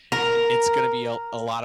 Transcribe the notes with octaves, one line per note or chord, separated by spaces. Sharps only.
A#4